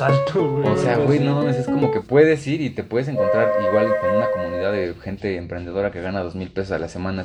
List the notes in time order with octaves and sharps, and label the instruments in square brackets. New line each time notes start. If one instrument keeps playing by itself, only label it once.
[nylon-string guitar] C#5
A4
F#3
E2
B3
B3
C#4
A4
[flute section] C5 D#5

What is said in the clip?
asalto, güey. O sea, güey, no mames, es como que puedes ir y te puedes encontrar igual y con una comunidad de gente emprendedora que gana dos mil pesos a la semana